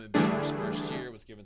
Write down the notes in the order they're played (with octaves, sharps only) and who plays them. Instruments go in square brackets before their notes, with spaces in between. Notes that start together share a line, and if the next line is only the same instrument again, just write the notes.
[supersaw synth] D3 E3 G3 A3 D4 G#4